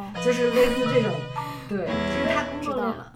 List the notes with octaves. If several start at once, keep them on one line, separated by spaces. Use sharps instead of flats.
F3 B4 D#5
C3 D#3
A5 A#5 D6
E2 E4 C#5
D#5 E5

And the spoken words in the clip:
就是类似这种，对，就是他工作量，